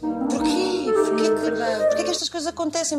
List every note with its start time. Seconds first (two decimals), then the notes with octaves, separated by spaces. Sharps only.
0.02 G2 D#3 G3 A#3 D#4
0.20 C4
0.26 D4
0.40 D#4
0.49 D4
0.72 F#4
0.86 A4
0.96 D#3 A3 D#4 G4
1.19 A4
1.42 A#4
1.66 C5
1.79 D#5
1.89 D2 D3 A3 D5